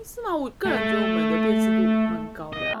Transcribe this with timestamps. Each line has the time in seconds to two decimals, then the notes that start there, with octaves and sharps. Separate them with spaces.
0.65 A3
2.53 D#5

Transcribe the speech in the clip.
吗？我个人觉得我们的辨识度蛮高的啊。